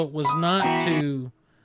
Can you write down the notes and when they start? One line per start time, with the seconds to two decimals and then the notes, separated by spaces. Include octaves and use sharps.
0.25 B5 D#6
0.60 E3 B3 F#4 G5 A#5